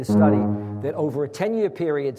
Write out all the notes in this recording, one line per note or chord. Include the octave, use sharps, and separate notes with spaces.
G#2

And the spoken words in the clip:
a study that over a 10 year period,